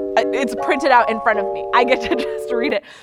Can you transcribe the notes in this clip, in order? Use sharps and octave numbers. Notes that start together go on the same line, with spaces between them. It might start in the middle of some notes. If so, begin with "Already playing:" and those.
Already playing: D4 G4 B4 D#5
D4 G4 B4 D#5
C#5 F5 G#5 C#6
C#5 F5 G#5 C#6
G4 A#4 D5 F5 G#5
G4 A#4 D5 F5 G#5
F#4 A4 D5
F#4 A4 D5